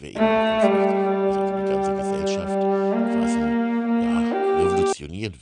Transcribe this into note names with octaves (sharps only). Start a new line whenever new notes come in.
A3
G3
G3
G3
G3
G3
A#3
A#3
G4